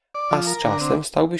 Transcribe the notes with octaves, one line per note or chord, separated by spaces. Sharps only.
D5
F3
A#4
D3
C4